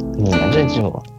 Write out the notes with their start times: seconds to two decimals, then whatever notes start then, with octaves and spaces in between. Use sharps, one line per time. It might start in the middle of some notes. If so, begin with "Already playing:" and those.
Already playing: C3 E3 A3
0.32 C3 E3 A3 D4